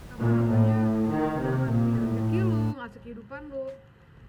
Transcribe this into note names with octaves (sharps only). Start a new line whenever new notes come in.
A#2
A2
D#3
C3
A#2
A2